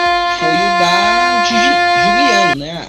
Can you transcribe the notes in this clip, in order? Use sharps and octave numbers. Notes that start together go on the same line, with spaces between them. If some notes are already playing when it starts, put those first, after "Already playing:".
Already playing: F4
F4
F4